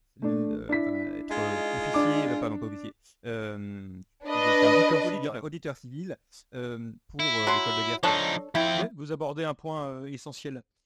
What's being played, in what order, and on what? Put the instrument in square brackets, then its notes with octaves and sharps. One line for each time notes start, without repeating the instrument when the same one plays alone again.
[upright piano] A3 D4
D4 E4 B6
[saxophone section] G#3 D#4 F4
[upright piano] D4 D6
[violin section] D4 B4 D#5
[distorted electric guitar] E4
[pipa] F#3 C6
[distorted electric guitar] F3 D#4 [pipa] D4 A4 C#5
[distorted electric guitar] F3 G5 [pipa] E4